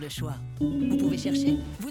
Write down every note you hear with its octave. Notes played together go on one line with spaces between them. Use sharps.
C#2 B2
E2 D3 D4
C#4
B3
C#4
G2 D3 D4
C#4
D2 D3 D4